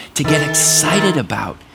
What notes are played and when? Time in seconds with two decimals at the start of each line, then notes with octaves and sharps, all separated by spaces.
0.24 D#3 A4
0.84 A#2 D#3 A#3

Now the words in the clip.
to get excited about.